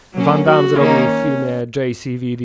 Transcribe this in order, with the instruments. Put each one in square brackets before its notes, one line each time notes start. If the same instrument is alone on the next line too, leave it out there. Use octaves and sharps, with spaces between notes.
[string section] F#3 A#3 C#4
[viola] F#4
[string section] D#3 A#3 D#4 [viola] C#4